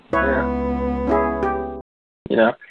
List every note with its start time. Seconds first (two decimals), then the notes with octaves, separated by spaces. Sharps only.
0.13 C#2 B3 E4 B4 C#5
1.07 C#4 E4 G#4
1.43 G4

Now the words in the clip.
Yeah. You know,